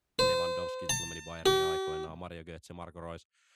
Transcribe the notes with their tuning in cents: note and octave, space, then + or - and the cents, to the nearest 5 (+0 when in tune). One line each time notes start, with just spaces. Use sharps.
C5 -30
A5 +35
G4 -40